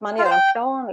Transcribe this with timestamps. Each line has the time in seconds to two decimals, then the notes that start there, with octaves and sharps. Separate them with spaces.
0.19 F4
0.25 C5
0.31 G5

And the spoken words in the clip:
man gör en plan